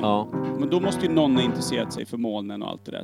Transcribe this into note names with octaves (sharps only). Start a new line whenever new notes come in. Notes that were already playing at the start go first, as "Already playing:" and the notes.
Already playing: C3 F3 A#3 D#4
C3 D#3 G3 C4
E2 B2 F#3 B3 E4
F2 C3 E3 G3 B3